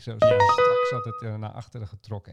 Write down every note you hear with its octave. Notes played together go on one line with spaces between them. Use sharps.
D#5
B4
A#5
D#6
B4